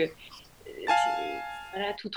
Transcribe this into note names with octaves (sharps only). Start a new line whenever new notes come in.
F5 G#5 A5 A6